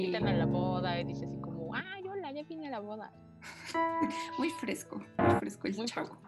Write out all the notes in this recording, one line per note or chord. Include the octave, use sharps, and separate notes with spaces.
C#2 A#2 C#3
E4 B5
C2 G2 A#2 F4